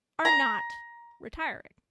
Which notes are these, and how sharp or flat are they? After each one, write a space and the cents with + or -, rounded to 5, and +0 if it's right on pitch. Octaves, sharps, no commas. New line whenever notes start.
A#5 +15